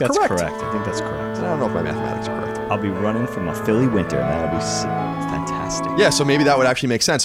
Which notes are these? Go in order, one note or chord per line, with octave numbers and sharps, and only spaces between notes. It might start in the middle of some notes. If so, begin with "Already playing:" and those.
D4
A3 A5
A3 B5
A2 C#6
D4 B5
A3
D4
A2
F#3
D4
A2
F#3
A3 G#5
F#3
A2 D5
A3
B3 A4
A2
B4
G#3
B3 C#5
B3 D5
G#3
A2
G#4
E3 A4
B4
A2 C#5
B3 D5
E3 E5
G#3 F#5
E3 F#5
A2
G#3 F#5
E3
F#5
C#4 G#5
C#4 G#5
F#3 B5
C#4 C#6
E4 B5
C#4 C#6
C#4 B5
E4 A5
E4 G#5
C#4 A5
E4 B5